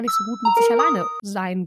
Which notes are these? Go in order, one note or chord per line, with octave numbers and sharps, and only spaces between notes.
E6
A#5
A#4
D#6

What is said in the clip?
nicht so gut mit sich alleine sein